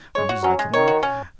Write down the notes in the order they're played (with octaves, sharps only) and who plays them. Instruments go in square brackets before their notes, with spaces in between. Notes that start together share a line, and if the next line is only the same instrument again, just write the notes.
[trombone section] G#3 [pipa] C#5
[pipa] F#4
[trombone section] F#3 [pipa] C#4
[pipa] G#3
[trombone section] D#3 [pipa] C#5
[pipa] F#4
C#4